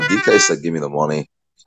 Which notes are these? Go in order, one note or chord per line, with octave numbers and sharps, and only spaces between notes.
B4
F4
G4
F#4
G4